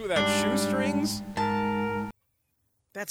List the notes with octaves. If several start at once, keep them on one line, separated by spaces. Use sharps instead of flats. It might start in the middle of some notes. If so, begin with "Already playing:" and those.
G#2 G3 D4
G#2 A#4 A5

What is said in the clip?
without shoestrings? That